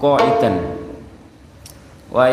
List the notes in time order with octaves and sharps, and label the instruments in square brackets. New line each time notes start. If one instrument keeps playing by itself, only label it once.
[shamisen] A3 A#3 F4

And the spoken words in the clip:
qaidan. Wa